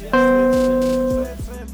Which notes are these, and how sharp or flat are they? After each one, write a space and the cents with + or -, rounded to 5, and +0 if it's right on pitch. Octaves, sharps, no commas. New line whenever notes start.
B3 +0 C5 +0